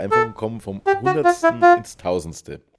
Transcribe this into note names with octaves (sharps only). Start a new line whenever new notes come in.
A4
G4
F#4
F4
E4
F4